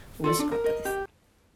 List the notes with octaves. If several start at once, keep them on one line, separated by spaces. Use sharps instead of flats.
F4 A4 D5
D4
A#4
A#4 D#5
G4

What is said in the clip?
美味しかったです。